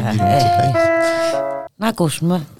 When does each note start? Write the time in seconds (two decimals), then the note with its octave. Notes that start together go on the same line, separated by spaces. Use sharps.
0.19 F4
0.74 E4
1.32 C#3